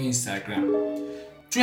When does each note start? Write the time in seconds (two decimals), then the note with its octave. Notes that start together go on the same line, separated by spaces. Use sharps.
0.57 D4
0.63 B4
0.68 G#4
0.74 D#5